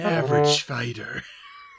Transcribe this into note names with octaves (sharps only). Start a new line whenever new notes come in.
G#3
E3
A#2
C3
D3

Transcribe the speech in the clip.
average fighter.